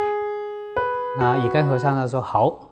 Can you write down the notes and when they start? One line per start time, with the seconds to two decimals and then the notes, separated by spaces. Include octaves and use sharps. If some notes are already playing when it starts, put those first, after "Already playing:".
Already playing: G#4
0.76 B4
1.21 F#4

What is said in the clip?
那也跟和尚他说好